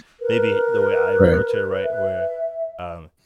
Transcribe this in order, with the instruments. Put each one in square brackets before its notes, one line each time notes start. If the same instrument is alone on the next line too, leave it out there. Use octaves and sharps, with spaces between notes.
[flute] A#4 [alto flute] B4
[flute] E5